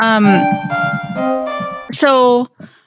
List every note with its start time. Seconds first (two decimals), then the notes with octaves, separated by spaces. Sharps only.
0.24 D4 G5
0.70 F5
1.16 C4 D#5
1.46 D5